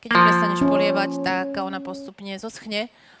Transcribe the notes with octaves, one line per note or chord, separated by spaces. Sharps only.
F3 A#3
C#4